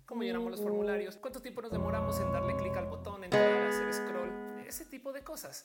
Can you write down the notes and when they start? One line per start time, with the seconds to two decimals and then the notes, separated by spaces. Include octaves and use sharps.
0.11 A#3
0.56 G#3
1.72 F1 B1 F2 C3 G#3 C#5
3.32 G#3 B3